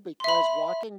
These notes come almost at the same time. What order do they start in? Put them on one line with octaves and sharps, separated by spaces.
C6 E5 B5